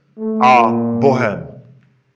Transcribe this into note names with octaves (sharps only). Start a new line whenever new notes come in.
A3
A#2